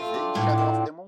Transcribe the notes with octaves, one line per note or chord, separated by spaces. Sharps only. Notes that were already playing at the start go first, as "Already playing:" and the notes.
Already playing: A3 C4 F4
D4
A2 D4
D4
C4